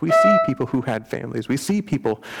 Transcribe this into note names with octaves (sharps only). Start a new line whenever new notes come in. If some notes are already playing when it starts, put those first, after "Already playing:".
E5